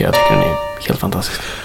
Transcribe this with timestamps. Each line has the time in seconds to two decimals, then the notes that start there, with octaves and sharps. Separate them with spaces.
0.13 D5 A#5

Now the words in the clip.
Jag tycker den är helt fantastisk.